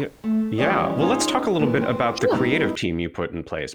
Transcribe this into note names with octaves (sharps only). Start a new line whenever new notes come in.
A3
E3 F3 G3 C#4 C#5 D#5
C#4 D#4 F4 G#4
D#2 A#2 E3
C4
G3 B3 D#4 E4 G4